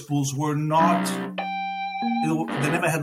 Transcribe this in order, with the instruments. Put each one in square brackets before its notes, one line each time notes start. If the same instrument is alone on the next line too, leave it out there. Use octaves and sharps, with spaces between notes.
[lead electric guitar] C2 [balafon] F#3 D4 F5
[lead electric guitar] G5
[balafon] A#3
[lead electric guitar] G2 B2